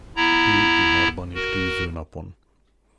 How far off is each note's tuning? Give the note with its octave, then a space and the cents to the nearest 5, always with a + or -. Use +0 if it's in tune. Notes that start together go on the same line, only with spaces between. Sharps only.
B3 -5 E4 +10 A#5 +0
F#4 +15 A#4 +5